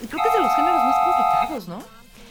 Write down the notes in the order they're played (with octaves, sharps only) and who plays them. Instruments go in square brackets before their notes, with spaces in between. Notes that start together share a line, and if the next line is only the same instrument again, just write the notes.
[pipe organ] F5 F#5 G#5 A5 D#6 E6